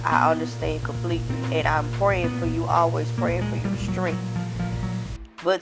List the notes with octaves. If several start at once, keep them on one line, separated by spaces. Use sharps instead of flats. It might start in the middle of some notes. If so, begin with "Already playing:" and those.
Already playing: A#2
B3
A#2
A#2
A#2 C4
A#2
A#2 B3
A#2
A#2 A#3
G#3
A#2 G3
F#3
A#2 F#3
F3
A#2 F3
F#3